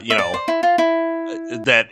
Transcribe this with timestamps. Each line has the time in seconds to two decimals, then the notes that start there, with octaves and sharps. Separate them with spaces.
0.10 E5
0.18 D5
0.34 C5
0.48 E4
0.63 F4
0.78 E4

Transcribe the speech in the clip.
you know, that